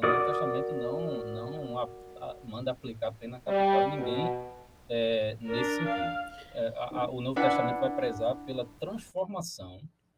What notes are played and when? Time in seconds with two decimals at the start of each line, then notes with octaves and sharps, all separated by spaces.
0.03 F#4 A#4 D5 D6 D#6
3.47 G3
3.98 B2
5.47 D4 A#4
5.86 F5
7.36 D4 E4 B4 D5 F#5